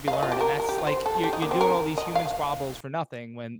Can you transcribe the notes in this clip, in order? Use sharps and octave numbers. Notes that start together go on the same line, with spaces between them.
F5
D#5
F4
G4
A#4
A#4
G4
F4
C5
A4
G4
D#4
A#3
C4
A#4
D#5
F5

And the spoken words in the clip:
be learned, and that's like you're you're doing all these human squabbles for nothing when